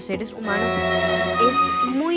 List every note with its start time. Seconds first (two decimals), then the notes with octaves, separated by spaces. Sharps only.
0.46 F2 F#3 E5 A#6
1.36 D#6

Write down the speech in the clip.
seres humanos es muy